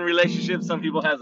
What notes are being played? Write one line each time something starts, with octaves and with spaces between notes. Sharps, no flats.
E3 F3 G3 G#3 A#3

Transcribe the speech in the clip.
relationships, some people has